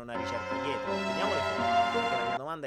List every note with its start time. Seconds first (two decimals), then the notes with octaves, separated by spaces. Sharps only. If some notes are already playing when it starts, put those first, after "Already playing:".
0.15 F#2 C5
0.51 F#2
0.87 G3 E5
1.22 F#2
1.58 A#2 F5
1.94 A#3